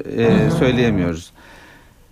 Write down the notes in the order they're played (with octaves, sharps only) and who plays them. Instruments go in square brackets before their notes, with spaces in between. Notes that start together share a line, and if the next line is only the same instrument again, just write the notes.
[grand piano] D1 G1 C#2 A3 A#3 C5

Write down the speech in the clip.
e, hı hı. söyleyemiyoruz.